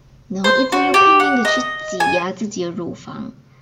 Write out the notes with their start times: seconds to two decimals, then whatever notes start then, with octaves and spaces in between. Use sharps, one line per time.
0.44 C5
0.72 F#4
0.94 G4
1.20 F#5
1.45 D#5
2.00 G#5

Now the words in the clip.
然后一直又拼命的去挤压自己的乳房，